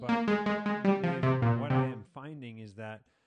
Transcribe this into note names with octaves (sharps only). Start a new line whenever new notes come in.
A#3
G#3
G#3
G#3
G3
F3
C3
A#2
C3